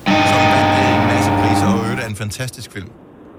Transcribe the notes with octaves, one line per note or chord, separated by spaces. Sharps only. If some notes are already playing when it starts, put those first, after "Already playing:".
G2 D#4